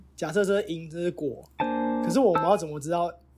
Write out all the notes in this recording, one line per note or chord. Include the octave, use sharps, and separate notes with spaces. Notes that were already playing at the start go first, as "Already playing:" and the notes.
A#3 D4 C5 G#5 A5
C5 A5 E6
G#5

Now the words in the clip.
假设这是因，这是果，可是我们要怎么知道